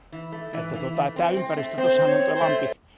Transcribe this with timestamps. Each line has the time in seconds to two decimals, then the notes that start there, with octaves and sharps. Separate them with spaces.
0.12 E3
0.32 A3
0.53 E3
0.75 E3
0.95 A3
1.16 C4
1.36 C4
1.57 A3
1.78 C4 C5
1.97 C4 C5
2.07 C#5
2.20 C4
2.34 C5
2.41 A3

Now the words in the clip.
Että tota, tämä ympäristö, tuossahan on tuo lampi,